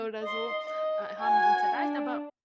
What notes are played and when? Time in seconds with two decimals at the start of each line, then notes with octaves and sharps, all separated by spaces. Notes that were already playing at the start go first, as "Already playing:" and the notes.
0.23 D#5 C6
0.66 D#5
1.19 F#4 G#5
1.75 D4